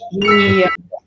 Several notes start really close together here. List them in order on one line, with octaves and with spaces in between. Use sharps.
F7 C#7 E6 B6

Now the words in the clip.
E,